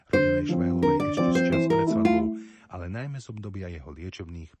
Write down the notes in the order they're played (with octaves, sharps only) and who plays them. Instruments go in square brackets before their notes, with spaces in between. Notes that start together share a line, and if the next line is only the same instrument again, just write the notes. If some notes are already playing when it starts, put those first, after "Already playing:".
[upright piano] D3 [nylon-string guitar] C5
[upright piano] F3 C4
[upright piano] D3 [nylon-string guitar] A#4
[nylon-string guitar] D5
[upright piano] F3 C4 [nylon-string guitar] D5
[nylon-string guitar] C5
[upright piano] E3 [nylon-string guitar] C5
[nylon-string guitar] A#4
[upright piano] A3 E4
[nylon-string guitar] F4